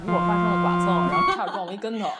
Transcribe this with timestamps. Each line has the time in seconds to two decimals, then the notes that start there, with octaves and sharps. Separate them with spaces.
0.08 F3
1.12 C#6